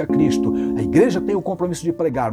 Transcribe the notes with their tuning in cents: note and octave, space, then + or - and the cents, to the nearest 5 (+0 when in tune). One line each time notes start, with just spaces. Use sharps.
A3 -15 C#4 +0 F4 +15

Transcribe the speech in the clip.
a Cristo. A igreja tem o compromisso de pregar,